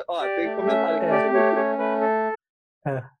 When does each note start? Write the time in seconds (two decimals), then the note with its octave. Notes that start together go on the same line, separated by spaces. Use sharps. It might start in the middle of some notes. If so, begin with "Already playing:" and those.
0.21 G4 D5
0.44 A3
0.66 C#4 E5
0.89 A3
1.11 G4 D5
1.33 A3 C#5
1.56 C#4 C#5
1.78 A3 B4
2.01 A4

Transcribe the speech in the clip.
Ó, tem comentário aqui, é. deixa eu ver aqui. É.